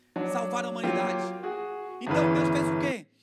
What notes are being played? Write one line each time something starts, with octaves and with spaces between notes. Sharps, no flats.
F#3 D4
F#3 A#3 F4 G4
F#4 G#4
G1 E2 C#3 E3 B4